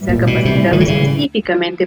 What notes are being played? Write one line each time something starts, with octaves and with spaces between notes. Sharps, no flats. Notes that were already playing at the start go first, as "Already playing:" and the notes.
Already playing: A2 E3 G3
A#2
B2
C3
D#3
D3
C#3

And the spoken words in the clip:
se ha capacitado específicamente